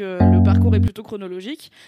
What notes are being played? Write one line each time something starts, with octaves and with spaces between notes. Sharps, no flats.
F#2 A#3